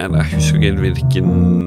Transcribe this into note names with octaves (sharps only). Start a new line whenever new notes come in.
D#2 D#3
D#2 D#3 G3
D#2
C3
C3
F2 F3 A#3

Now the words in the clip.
Jeg husker ikke hvilken